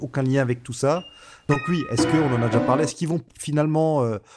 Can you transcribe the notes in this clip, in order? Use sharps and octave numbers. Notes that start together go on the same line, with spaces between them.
F7
D#6 A#6 D#7
B1 E2 E3 F4 B4 F#7
D#3 B3 C4 D4 B4